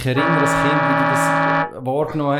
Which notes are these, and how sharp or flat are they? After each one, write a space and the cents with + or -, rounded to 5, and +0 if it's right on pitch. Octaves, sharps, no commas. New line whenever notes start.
E3 -45 C#4 +0 D5 -15